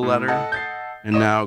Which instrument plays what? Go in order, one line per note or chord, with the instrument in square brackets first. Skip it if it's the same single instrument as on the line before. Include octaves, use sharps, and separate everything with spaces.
[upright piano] A2
[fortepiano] A4 D#5 F#5
[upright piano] G6 A6 C7
C#5 D#5 E7